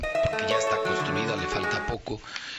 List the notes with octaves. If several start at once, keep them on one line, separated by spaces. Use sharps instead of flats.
D#5
E5
A3
C#5
A4
F#3
D3
F#3
F#4
G#4
G#3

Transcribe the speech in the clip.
porque ya está construida, le falta poco.